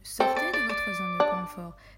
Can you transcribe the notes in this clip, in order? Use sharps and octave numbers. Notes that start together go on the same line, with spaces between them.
C4 A4
D5
D5
D5
D4